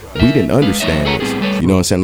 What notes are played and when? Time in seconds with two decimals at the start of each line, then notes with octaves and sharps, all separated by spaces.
0.16 A#4 E5
0.62 G#3 B4 F5
0.80 F3 A3 D#4 C#5 D#5 E5
1.05 G#4 A4 B4 C#5 F#5 A#5
1.20 A2 G3 B3 C4 F4 G#4
1.41 G3 A3 A4 B4 C#5